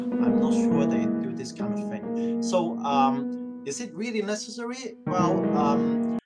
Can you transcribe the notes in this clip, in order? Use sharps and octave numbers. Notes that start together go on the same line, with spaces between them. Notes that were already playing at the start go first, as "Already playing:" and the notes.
Already playing: A#3 B3
B3
A#3
G#3
A#3
E3
G#3
G#3
A#3
B3
D#3
E3
F#3
G#3
A#3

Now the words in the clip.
I'm not sure they do this kind of thing. So um, is it really necessary? Well, um,